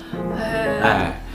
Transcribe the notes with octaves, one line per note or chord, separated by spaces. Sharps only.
A#2 F3 G#3
C2
C3 D#3
C2 C#5
C3 D#3 G#5